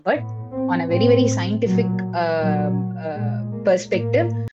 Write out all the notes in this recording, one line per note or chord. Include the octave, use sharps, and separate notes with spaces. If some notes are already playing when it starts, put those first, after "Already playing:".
A2 B3
C4
A2 C4
A#2 F#3
A#2 F#3
A#2 G#3
A#3
A2 A#3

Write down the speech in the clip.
But on a very very scientific perspective